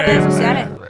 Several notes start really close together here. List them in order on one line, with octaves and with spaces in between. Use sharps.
G#3 D3 F#3